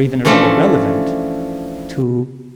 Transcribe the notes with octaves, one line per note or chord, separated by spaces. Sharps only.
E3 F3 A3 C#4 D4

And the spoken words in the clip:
even at all relevant to